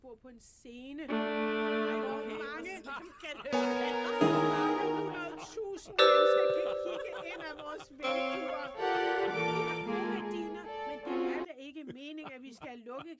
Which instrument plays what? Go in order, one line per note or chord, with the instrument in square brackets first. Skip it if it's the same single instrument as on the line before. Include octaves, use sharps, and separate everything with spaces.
[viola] A3 D4
[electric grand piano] B3 C#5 G#5 [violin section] A#4
[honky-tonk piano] D#3 D#4 E4 [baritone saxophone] G#4
[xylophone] G4 B4 C5 D5 E6
[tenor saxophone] C4 [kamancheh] C#5 F5
[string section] F4 G4 A4 A#4 D5 F#5
A#2 E3 A4 A#4 D6
G#3 A#3 F4 G#4 A4
G#4
A4 D5
C4 C#4 F4 F#4 G#4